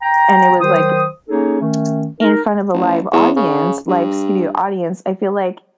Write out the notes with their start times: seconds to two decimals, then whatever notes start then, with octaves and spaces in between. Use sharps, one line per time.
0.02 G5 A#5
0.61 D#3 F#3 C5 D#6
1.29 A#3 C#4 D#4 G#4 A4 C#5
1.60 D#3 A3 C#4
2.21 D#4 A#4
2.73 A1
3.13 E2
3.36 C#3
3.89 G2